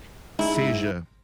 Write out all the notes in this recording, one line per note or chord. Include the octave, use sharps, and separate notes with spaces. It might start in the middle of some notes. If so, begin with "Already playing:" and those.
G#2 E4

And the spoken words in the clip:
seja